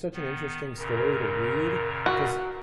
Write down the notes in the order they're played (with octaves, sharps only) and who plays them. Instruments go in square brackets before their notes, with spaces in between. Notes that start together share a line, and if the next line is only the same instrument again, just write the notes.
[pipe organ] D#3 B3
[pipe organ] F#2 A#2 C#3 [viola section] A#4
[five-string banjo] F#4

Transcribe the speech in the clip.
such an interesting story to read because